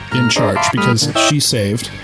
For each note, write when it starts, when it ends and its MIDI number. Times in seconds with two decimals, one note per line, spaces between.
0.12 0.31 45
0.12 0.31 82
0.12 0.31 89
0.36 0.50 62
0.36 0.50 68
0.36 0.50 72
0.36 0.50 74
0.36 0.50 75
0.36 0.50 82
0.56 0.71 76
0.56 0.71 77
0.56 0.71 81
0.56 0.71 83
0.56 0.71 84
0.56 0.71 86
0.77 0.92 55
0.77 0.92 57
0.77 0.92 83
0.77 0.92 87
0.77 0.92 89
1.02 1.11 46
1.02 1.11 50
1.15 1.30 64
1.15 1.30 73
1.15 1.30 75
1.15 1.30 76
1.15 1.30 79
1.15 1.30 88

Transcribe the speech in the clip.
in charge because she saved.